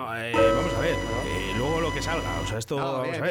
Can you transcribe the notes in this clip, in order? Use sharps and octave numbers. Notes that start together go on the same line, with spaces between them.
G1 F#2 E4 A#4 C#5 B5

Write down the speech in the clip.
eh, vamos a ver. Eh, luego lo que salga. O sea, esto, vamos bien, a ver.